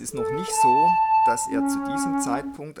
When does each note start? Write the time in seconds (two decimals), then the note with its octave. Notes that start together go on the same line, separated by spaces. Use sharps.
0.13 A4
0.50 A5
1.48 C#4